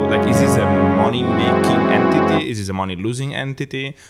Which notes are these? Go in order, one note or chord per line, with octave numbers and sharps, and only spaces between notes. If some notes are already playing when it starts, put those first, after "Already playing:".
Already playing: F#2 C#3 G#3 C#4
F#2 E3 G#3 C4 F#4